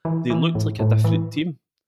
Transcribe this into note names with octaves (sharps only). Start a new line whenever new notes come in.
E3
E3
A2
A2
E3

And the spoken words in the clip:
they looked like a different team.